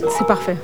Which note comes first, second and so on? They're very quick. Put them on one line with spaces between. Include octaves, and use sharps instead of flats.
A#4 A#5 B5 G#5 E6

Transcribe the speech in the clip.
C'est parfait.